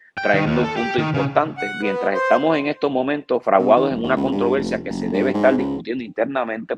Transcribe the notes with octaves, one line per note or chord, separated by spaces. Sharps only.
G5
D#3
D#2
A4
G4
D#3
C#3
F#5
B3
C5
B2
D#3
E1
D#2
C#2
G2
F1
F#1
G2
G#2
C#2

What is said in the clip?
trayendo un punto importante. Mientras estamos en estos momentos fraguados en una controversia que se debe estar discutiendo internamente